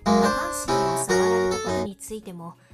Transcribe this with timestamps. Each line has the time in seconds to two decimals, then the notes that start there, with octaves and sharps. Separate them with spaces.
0.06 F#2 G#3 A#3
0.23 D4 C5
0.68 C3 C#4 D#4 E4
1.09 F#2 F#4 A#4 A#5
1.51 A4
1.67 F#2 D#4